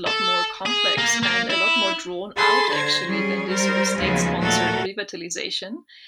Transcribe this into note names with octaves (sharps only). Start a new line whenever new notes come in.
A4
G#4
A#3
A#3
E4
G#4 A4 A5 B5 C6
D3 C5 G#6 A#6
F#3 G3 C#4 G#4
G3 A#4 C5
D#2 C#3 F3 F#3 G#3 B3
A#2 F#3 A3 F#4 A4 A#4